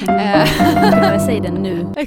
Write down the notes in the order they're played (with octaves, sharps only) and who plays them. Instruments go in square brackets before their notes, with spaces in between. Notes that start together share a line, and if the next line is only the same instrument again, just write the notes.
[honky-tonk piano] G3 [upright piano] F5
[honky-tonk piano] D#3 [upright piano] D#5
[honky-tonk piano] G2 [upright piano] F5
[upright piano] F5
[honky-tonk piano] G1
[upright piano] E5